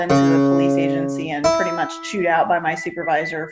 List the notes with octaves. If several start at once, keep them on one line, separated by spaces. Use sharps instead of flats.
C#3
E4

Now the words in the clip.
into the police agency and pretty much chewed out by my supervisor